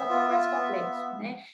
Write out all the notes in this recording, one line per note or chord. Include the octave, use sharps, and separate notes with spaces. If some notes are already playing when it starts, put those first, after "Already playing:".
Already playing: B3 E5
F4
F4
B3
B3
B3